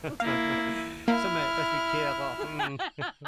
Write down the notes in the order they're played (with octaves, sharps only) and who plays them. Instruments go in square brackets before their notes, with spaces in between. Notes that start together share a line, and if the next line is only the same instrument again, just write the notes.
[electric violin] A#3 E4 [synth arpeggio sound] F5
[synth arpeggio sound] A#3 [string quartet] E4 [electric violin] F6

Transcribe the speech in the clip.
Som jeg respekterer. Mm.